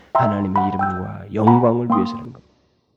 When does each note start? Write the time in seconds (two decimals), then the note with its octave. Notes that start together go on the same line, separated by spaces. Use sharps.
0.15 E5 G5 A#5 C6 E6
0.56 F#5 B5
0.79 G5 E6 G6
1.47 F#5 G#5 A#5 B5
1.90 A#3 G5 C6 D#6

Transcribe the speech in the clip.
하나님의 이름과 영광을 위해서라는 겁니다.